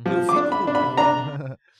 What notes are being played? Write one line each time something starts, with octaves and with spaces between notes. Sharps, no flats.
F3
D6
D4
B5
D4
B5
D4 A#5